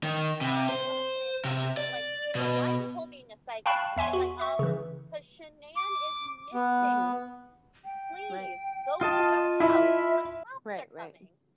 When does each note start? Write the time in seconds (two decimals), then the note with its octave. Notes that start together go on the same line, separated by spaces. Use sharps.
0.03 D#3
0.41 C3
0.69 C5
1.45 C3
1.77 D5
2.35 B2
3.66 F5 G5 A5 B5 C#6 F#6
3.97 E2 E5 G#5 C6 C#6
4.13 F#4
4.40 E5 C#6
4.59 C#3 E3
5.77 D6
6.54 B3
7.85 G5
9.01 F4 D#5 A5
9.60 E4 E5